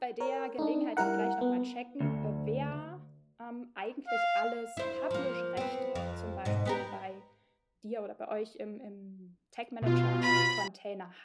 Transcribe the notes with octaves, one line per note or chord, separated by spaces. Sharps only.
A#4 C#5
D4 D#4
G3 E4 A#4 F#5
B3
D2
F5
E4 C5
F3 A#3
B3 C4
F2
G#2 B2
B3 G4 A#4
B2 F4
B5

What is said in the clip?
bei der Gelegenheit auch gleich nochmal checken, wer ähm, eigentlich alles Publish-Rechte zum Beispiel bei dir oder bei euch im, im Tag Manager Container